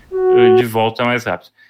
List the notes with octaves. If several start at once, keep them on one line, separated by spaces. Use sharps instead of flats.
F#4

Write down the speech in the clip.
uh, de volta mais rápida.